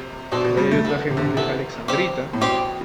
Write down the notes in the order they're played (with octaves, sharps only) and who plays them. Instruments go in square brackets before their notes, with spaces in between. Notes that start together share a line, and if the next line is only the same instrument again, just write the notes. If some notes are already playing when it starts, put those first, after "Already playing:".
Already playing: [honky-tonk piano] C3
[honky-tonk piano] B2 [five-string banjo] D4 A4 C5
[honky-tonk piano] B2
G3
A3
[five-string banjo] B3 E4 A4
[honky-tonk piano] C3
D3
C3
[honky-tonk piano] C3 [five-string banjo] B3 E4 A4
[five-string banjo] G3 C4 G4
[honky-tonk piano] A2
[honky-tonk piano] B2 [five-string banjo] G3 C4 G4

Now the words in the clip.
De ahí hay otra gema que es la alexandrita, que